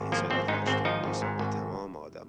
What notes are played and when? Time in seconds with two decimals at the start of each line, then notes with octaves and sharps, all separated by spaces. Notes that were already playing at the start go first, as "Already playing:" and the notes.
Already playing: G#1
0.12 F3 A#3
0.30 G#1 C4
0.48 G#2 D#4
0.66 G#1 C4
0.85 F3 D#4
1.04 G#1
1.22 G#2
1.39 G#1